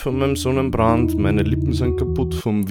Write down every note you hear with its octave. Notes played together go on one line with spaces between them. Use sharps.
E2 D4
E2
F3
E2
D#4
E2 E4
C#3
E2
E2
D2 F#4
E3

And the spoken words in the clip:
von meinem Sonnenbrand, meine Lippen sind kaputt vom